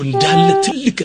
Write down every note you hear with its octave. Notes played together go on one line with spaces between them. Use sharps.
G4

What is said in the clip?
እንዳለ ትልቅ